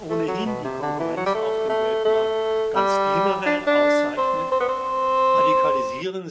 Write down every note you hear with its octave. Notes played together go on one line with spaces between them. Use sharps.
A3
F#3
B2
C3
D3
E3
F#3
G3
A3
A3
A3
G3
D4
D4
C4
C4
B3
C4